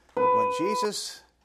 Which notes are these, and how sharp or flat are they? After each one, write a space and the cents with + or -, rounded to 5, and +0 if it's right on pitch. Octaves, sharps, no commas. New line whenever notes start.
B4 +15